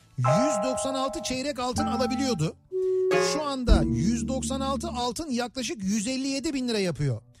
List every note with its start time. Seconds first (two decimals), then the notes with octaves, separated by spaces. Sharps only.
0.24 D#5 E5 G5 G#5 C6 E6
1.75 F2 A3 G5 E6
2.72 F#4
3.11 F3 G#4 C#5
3.69 D2 A#3 E4 F4